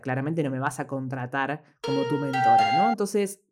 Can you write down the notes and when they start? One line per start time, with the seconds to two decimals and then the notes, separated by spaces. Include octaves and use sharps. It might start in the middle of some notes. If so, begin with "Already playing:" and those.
1.84 A#4
2.33 G4
2.58 G#4 F5